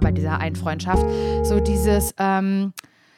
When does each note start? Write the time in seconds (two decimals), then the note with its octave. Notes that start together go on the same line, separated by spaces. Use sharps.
0.02 F#2 F3
0.94 D2 G#4 A#4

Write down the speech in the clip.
bei dieser einen Freundschaft. So dieses, ähm,